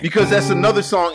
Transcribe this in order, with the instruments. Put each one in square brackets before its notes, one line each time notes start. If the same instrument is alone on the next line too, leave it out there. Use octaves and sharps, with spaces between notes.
[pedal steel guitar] C#3 G4